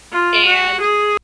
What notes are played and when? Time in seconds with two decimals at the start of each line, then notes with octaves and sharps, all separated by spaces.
0.12 F4
0.46 F#4
0.81 G#4